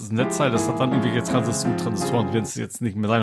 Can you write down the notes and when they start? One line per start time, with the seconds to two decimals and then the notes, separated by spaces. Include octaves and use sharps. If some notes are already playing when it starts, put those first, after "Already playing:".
0.19 F3 G#3 E4 G4
0.55 G#2 E3 A#3 E4 G#4
0.91 F3 G#3 C#4 E4
1.27 C#3 E3 G#3 C4 E4
1.64 G#2 F3 C4 F4
2.00 C#3 G3 C4 F4 G#4